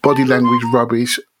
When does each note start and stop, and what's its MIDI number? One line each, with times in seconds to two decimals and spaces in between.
0.04 0.24 81
0.26 0.42 68
0.43 0.57 84
0.63 0.79 82